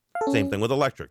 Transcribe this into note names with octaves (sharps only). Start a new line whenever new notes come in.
F5
A4
C#4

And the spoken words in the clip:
Same thing with electric.